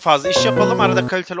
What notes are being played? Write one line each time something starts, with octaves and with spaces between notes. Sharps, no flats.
C#5
B2 C5
F#3 B4
B2 A4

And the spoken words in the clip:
fazla iş yapalım. Arada kaliteli